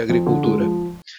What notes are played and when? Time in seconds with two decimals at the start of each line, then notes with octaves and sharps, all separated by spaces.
0.10 F2
0.26 D3
0.43 G#3
0.60 F3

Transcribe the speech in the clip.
agricultura